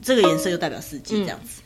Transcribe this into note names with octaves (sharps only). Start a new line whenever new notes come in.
D#4 C#5 D#5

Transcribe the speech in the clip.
这个颜色就代表四季，这样子。